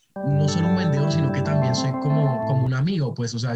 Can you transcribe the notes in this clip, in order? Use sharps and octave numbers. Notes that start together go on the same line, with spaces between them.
G3
G2
A4
G3
G3
E4
G2
G3
A3
C4
C4
C4
A3
A3
A2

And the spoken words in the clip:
no solo un vendedor, sino que también soy como, como un amigo, pues, o sea,